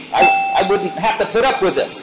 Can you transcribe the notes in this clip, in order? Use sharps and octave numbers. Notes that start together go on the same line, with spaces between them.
G5 E7